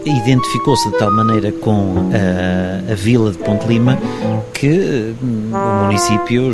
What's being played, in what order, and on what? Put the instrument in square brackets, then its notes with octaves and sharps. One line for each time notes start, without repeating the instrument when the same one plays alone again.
[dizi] G#5
C#6
A#5
B4
D#6
[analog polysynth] F#2
[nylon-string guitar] G4 B4 C#5 D5 E5
C3 D#3 E3
B3 C5
C#3 F#3 G#3 C4
D3 B3 D4 F#4 G#4
A2 F3 B4 G#5
[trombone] G3
F4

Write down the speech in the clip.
identificou-se de tal maneira com uh, a vila de Ponte Lima que hum, o município